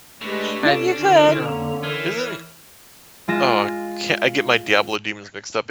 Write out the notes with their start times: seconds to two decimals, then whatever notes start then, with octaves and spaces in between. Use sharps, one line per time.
0.21 A2 G#3 A3 D4 G4 B4
0.66 C#4 D4 A4
1.02 D3 F4 A#4
1.45 F2 A#3 A#5
1.83 E3 A#4 C#5
3.28 G#3 F4 A#6 E7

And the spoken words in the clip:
No, and, you could. You know, Isn't oh I can't I get my Diablo demons mixed up.